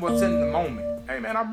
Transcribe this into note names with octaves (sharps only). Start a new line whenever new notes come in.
D#2 A#3 D5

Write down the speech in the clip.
what's in the moment. Hey man, I'm